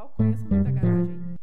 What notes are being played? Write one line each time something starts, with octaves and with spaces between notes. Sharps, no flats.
A2 A3
F2 G3
C3
A2 F3